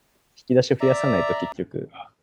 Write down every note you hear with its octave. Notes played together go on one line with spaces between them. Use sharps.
D5 E5 A#5